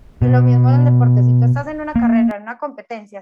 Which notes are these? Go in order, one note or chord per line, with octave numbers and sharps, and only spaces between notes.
B2
A#3